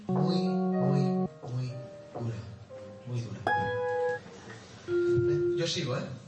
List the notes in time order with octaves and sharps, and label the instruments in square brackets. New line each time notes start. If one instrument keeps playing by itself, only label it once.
[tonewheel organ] F#3
[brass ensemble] B4 [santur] G#5
[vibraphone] F4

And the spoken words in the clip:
Muy, muy, muy dura. Muy dura. ¿Eh? Yo sigo, ¿eh?